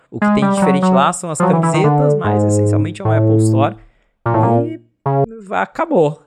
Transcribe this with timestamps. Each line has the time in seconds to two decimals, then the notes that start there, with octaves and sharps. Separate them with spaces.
0.22 G#3
0.42 G3
0.57 G3
0.62 F#3
0.82 F#3
1.40 F3
1.43 F#3
1.53 E3
1.63 E3
1.74 D#3
1.84 D3
2.24 G#2
3.05 A2
4.26 A#2
4.34 A2
4.43 A#2
5.06 C#3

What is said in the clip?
O que tem de diferente lá são as camisetas, mas essencialmente é uma Apple Store. E acabou.